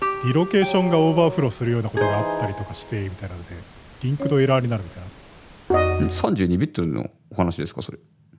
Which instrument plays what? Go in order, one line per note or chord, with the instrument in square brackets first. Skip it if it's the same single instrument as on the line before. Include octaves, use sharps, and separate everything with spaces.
[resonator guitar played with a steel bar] G4
[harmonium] F#3 [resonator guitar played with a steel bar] G5
[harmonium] E3 D#4 G#5 [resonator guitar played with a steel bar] G#4 C5
[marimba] C#4 C#5
[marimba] F2 D5 [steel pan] F#4 D#5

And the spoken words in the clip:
リロケーションがオーバーフローするようなことがあったりとかして、みたいなので、リンクのエラーになるみたいな。32ビットのお話ですか、それ。